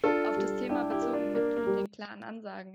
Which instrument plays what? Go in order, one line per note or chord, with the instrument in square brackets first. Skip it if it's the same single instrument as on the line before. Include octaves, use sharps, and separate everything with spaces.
[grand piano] D4 [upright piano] F4 A4
[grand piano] G3
[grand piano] D4 [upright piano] E4 G4
[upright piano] E4 G4
[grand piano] A#4
[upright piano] D4 F4
[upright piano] A#3 D4 [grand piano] A#4
[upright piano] A#3
[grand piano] G3